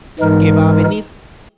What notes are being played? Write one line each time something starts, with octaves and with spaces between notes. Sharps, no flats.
G#2 E3 G#3 D#4 A#4